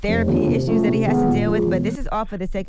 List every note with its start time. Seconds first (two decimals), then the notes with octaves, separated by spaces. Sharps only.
0.08 F1
0.27 D#2 D3 F3
0.47 C3
0.67 F3 A3 C#4
0.87 C3
1.06 D#3 G#3 B3
1.26 A#2
1.47 F3 G#3
1.66 E1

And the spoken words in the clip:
therapy issues that he has to deal with, but this is all for the sake